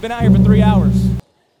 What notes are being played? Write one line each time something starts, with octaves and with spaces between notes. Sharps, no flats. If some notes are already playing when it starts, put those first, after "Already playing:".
C#2 B2 F#3 G3